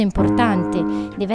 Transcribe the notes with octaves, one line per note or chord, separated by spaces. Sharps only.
G#2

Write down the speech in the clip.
è importante, deve